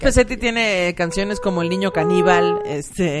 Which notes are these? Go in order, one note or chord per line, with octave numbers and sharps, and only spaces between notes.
B4
G#4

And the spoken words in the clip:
Pesetti tiene eh, canciones como El Niño Caníbal, este...